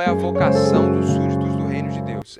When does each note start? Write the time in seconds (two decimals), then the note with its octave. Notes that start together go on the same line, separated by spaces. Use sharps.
0.06 F#2 G#4
0.35 C#5
0.40 C#3 G#3 C5
0.55 A4
0.65 G#4
0.74 F#2 F#4
1.08 C#3 G#3